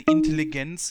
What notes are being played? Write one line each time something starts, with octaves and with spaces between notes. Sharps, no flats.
D#4